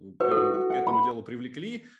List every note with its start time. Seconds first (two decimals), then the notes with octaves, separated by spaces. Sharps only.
0.20 F#4 B4
0.31 A4
0.37 F#4
0.54 F#4
0.70 F#5
0.87 B5